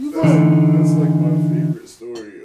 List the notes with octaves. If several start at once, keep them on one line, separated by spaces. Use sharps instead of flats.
D3 E3 D#4